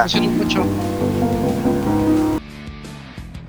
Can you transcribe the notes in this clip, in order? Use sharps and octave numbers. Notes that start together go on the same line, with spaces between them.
A#1
D#4
G2
F4
G1
A#3
C#2
C#2
G#2
D#4